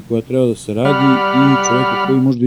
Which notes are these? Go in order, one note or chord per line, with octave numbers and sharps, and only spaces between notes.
G3 D5 F#5 B5 F6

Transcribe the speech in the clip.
koja treba da se radi i čoveka koji možda